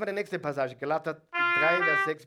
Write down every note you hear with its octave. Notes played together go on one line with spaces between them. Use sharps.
F4
G4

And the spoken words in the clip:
wir die nächste Passage, Galater 3, Vers 6